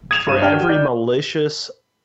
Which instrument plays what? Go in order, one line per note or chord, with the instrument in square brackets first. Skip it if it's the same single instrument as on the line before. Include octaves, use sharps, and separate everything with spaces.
[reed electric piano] D#6 [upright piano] G#6 E7 F7
[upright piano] G2 D#7
[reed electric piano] D4 [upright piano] G5 F6
[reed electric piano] F#4 G4
D#4 D5 G6